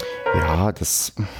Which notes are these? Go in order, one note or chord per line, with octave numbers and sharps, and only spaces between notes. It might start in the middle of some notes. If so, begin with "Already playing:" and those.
Already playing: B4 C#5
A#4 C5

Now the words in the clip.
Ja, das,